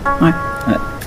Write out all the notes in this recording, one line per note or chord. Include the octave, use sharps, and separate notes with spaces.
C#4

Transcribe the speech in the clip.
hein. Ouais.